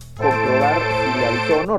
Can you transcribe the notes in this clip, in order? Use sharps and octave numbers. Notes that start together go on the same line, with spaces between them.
A2 A4 C5 A5 D7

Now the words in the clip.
comprobar si le avisó o no.